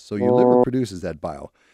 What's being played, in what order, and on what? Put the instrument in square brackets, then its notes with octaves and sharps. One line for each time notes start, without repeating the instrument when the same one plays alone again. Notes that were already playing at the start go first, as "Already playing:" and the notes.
[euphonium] B2